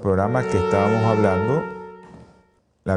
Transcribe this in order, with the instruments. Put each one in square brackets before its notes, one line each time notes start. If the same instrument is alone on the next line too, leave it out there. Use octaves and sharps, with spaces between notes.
[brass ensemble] F#3 A4 A#4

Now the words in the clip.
programa que estábamos hablando la